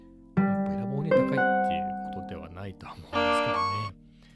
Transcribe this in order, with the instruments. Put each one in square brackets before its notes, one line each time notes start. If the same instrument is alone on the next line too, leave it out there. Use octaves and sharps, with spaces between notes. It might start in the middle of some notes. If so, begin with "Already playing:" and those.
[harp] G3
C4 C5
F#5
[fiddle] A#3 D4
C#6